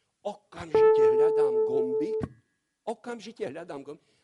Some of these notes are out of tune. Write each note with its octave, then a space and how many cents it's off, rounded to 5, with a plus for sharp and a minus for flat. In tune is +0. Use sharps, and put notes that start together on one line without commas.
A4 -10